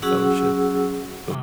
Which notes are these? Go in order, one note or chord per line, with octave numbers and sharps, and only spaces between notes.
F#3 C#4 F#4 G#4 F#5 E6